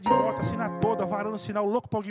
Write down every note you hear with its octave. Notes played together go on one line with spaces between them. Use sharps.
A#5
C#3 C5 C6
F3
F4